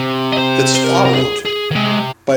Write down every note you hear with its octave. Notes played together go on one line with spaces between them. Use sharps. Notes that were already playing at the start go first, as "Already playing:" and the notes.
Already playing: C3
D#5
C5
C5
A#4
A#4
G#4
G#4
D#3
C3 G#3